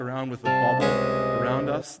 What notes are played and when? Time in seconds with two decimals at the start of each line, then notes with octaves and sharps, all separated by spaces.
0.45 C3 G3 F5 A5
0.80 C#2 G#3 C#4 D#5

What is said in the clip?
around with a bubble around us,